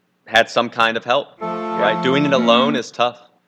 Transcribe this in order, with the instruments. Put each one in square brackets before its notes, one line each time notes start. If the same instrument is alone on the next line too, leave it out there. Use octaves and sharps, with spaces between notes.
[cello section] F3 [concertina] A3 A4
[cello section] A#3 C#4